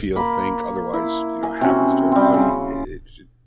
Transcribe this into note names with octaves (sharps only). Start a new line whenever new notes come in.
A#3 B5
E4
G#5
C3 C#4 F#4
G3 C4
C#3